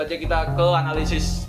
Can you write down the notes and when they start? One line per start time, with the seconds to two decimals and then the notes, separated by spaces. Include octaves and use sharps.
0.24 F#1
0.47 C#3
0.96 F1 C2 B2 F3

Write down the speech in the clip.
aja kita ke analisis